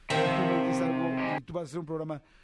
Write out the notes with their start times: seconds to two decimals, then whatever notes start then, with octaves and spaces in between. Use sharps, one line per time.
0.10 C3 D#3 F3 E5
1.18 G#3 G4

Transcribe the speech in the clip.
y tú me dices algo y tú vas a hacer un programa,